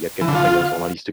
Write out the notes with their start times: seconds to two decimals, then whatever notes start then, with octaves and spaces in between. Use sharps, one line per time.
0.21 E3
0.28 D3
0.35 F4